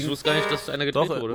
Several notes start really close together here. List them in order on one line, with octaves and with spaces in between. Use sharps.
A#4 G3 G#3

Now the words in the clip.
Ich wusste gar nicht, dass einer gedreht Doch, wurde.